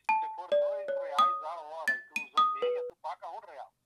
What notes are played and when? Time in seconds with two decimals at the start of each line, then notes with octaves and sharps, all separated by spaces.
0.09 A5
0.52 D5
0.88 C#5
1.19 D#6
1.88 A6
2.16 D#7
2.37 D#6
2.62 B4